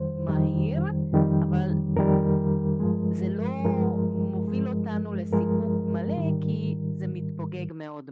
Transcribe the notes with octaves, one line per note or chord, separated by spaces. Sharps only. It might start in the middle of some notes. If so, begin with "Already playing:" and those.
Already playing: F2 D#3 G3 C5
F2 D#3 G3
F2 D#3 G3
F2 D#3 G3 A#4
G2 F3 G#3
G2 F3 G#3 A#4
G2 F3 G#3
G2 F3 G#3 A#4
G#2 D#3 G3